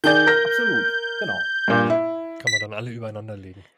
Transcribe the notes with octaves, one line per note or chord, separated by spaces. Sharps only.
D#3 G#4 D5 G6
A#4 A#6
G2 A#2
E4
B6